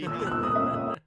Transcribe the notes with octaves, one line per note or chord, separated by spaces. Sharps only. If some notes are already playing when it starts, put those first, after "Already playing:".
A#2 E6
E6
A#2 F#6
E6
A#3 D#6
C#4 E5
A#2